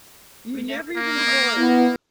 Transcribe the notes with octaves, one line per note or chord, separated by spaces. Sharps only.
A#3
B3 E4